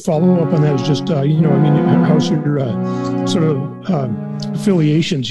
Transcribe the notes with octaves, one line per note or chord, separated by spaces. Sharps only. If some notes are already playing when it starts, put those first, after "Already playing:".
C#3 F#3 C#4
F3 G#3 B3
B2 F#3 C#4
D3 G#3